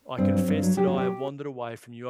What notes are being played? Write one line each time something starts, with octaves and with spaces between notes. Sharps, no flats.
G2 C4
F#3
G2
F#3
F#3 G4
F#4
E2
G4